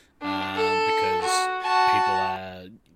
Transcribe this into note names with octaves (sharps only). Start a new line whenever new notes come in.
D4
A4
F#4
F#4 A5